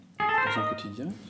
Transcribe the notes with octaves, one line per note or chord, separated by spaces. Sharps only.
G#4
A4
C5
A#4
D#5